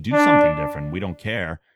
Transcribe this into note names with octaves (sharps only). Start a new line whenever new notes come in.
D4